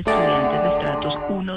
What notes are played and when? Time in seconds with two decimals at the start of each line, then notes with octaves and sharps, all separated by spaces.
0.07 D3 G#3 A3 F#4 D5 G5